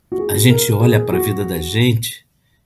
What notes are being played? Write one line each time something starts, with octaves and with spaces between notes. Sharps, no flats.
F#4
G#4
A#4
G#4
F#4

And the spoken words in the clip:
A gente olha para a vida da gente